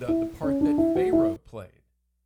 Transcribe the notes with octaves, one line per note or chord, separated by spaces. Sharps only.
E4
C#4
D4
E4
F#4
E4